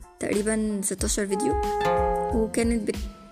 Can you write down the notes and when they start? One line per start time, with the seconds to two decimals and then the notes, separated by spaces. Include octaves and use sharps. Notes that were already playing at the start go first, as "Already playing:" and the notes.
1.32 G#4
1.81 F3 A5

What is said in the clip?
تقريبا 16 فيديو. وكانت بت